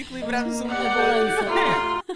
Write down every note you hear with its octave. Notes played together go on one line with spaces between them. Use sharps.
A#3 D#5
G4 D5 F#5
A4 G6
A3 F4 E5 A#5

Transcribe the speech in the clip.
equilibramos um a, e o balança. outro.